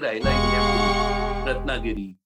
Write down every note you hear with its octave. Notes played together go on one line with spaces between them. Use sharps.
E1 G#3 G4 F5 F#5 C#6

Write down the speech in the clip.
राहायला येण्यापूर्वी रत्नागिरी